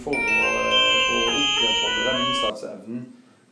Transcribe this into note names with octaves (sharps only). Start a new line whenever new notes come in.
A#4 D7
E7
C5 F7
G7
F#7
F7
F7
G#4 F7
G7
F#7
A#4 G7
F#7
B4
C#5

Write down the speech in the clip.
for å, å opprettholde den innsatsevnen